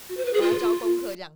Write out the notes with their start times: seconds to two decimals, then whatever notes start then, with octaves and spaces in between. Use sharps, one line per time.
0.09 F#4
0.17 C5
0.25 B4
0.33 G#4
0.42 F4